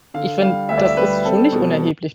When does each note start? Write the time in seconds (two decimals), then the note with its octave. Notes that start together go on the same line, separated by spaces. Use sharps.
0.14 D3 F5
0.42 G3 F5
0.69 D2 E5
0.78 D5
0.86 E5
0.97 G3 B4
1.24 C4 A4
1.52 B2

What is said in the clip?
ich finde, das ist schon nicht unerheblich.